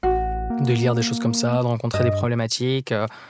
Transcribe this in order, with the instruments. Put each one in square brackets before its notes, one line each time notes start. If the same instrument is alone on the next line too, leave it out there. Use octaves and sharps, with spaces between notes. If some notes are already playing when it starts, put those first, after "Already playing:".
[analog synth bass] A1 [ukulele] F#4
[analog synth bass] A#3
[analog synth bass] G2 [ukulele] D#5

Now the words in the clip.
de lire des choses comme ça de rencontrer des problématiques